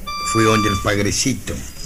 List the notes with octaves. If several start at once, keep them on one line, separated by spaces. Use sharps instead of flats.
D6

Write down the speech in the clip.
fui donde el pagrecito,